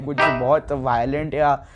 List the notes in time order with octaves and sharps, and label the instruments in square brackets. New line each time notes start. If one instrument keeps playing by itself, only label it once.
[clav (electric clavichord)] D#4 G4 B4 E5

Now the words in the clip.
कुछ बहुत वायलेंट या